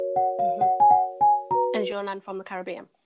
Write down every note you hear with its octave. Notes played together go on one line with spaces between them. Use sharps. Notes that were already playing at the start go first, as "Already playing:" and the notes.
Already playing: F#4 A#4 C#5
F#5
F5
F#5
G#5
F#5
G#5
F#4 B4 A#5